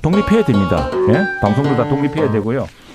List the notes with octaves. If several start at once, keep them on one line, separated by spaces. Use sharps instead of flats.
C#4
C#4
C4
F#2
G5
G3
D3
G#2